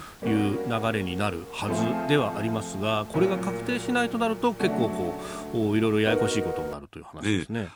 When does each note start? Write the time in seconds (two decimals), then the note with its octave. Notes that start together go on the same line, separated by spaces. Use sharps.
0.22 G3 A#3 C#4 F#4
1.68 F3 A3 C4 F4 G#4
3.14 A#2 F#3 A#3
4.60 C#3 F#3 A3 D4 F#4
6.05 B3 D#4 F#4 A#4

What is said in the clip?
いう流れになるはずではありますが、これが確定しないとなると結構こういろいろややこしいことになるという話ですね。